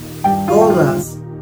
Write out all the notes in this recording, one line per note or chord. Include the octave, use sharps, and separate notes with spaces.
G2 G4 G5
F4 F5
G5
G2 F4 F5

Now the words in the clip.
todas